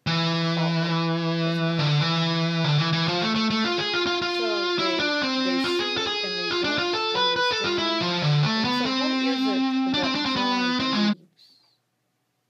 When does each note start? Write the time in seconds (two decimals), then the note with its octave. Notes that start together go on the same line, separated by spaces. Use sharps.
0.07 E3
1.79 D3
2.01 E3
2.64 D3
2.78 E3
2.93 E3
3.08 F3
3.22 A3
3.36 A3
3.50 A3
3.65 F4
3.78 G#4
3.94 F4
4.07 F4
4.22 F4
4.79 E4
5.00 D4
5.22 C4
5.64 F4
5.79 G#4
5.97 A4
6.07 G#4
6.51 F4
6.64 D4
6.78 F4
6.93 A4
7.15 B4
7.36 B4
7.51 A4
7.64 F4
7.78 E4
8.01 F3
8.22 D3
8.43 A3
8.64 B3
8.86 C4
9.94 D4
10.03 C4
10.15 D4
10.26 C4
10.36 B3
10.80 C4
10.93 G#3